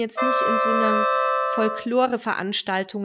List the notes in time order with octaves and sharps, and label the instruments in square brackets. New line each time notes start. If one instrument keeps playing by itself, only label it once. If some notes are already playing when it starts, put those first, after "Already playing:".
[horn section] C5 D5 E5